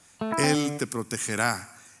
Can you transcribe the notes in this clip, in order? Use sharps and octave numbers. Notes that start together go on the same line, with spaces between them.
A3
E4
C4
D3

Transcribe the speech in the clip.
Él te protegerá,